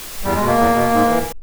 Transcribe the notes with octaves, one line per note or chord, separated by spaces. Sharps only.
E2 G3
G#3
B2
A#3
E2
B2
G#2
E3